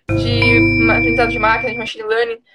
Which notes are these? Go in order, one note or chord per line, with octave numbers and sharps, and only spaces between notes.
G#1 C3 E4
B3 D7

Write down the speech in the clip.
de aprendizado de máquina, de machine learning.